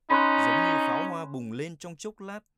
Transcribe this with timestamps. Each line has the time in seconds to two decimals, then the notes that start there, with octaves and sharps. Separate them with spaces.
0.10 C#4 D#4 B5 C6 F#6